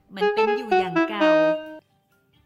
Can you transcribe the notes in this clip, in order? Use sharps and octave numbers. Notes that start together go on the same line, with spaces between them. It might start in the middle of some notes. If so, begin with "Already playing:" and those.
G#4
A4
G#4
F#4
E4
D#4